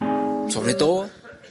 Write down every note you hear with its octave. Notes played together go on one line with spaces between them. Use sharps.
A3 C4 D#4 G#4 D5 G#5
G3 C#5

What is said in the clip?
sobre todo,